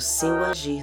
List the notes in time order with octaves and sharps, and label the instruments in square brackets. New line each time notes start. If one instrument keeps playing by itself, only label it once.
[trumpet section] C#4 F#4 A#4 D#5 G5